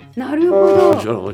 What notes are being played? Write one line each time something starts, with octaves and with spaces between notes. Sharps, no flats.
G3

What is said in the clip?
なるほど。